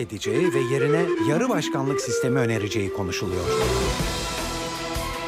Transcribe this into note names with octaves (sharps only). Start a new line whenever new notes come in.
G4
F4
E4
F4
A#4
A4
G4
F4
E4
A#3
C4
D4
E4
G4
C5
A#4
G4
F4
G4
A4
G4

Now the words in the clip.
edeceği ve yerine yarı başkanlık sistemi önereceği konuşuluyor.